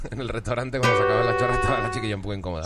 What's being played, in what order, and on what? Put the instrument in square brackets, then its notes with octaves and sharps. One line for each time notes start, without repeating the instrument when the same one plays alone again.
[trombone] F#4 [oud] G4 B4 C#5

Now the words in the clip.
En el restaurante, cuando sacaban las chorras, estaba la chiquilla un poco incómoda.